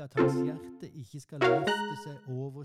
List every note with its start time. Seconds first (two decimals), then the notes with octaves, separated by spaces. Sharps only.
0.17 C#3 C4 F4 A4
1.41 E4 F#4 A#4 C#5 F5
1.67 G#3 A#5 F#6